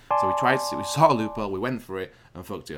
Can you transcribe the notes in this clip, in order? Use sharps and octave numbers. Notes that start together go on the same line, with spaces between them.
D5 G#5 A5 C6 D6